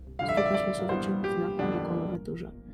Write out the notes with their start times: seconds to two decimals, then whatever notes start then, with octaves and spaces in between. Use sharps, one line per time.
0.19 F2 D3 G3 F5
0.29 E5
0.37 D5
0.46 E5
0.54 D5
0.89 G2 E3 G3 B3 C5
1.24 G4
1.59 F2 D3 G3 B3 D4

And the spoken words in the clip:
stukać losowe ciągi znaków na klawiaturze.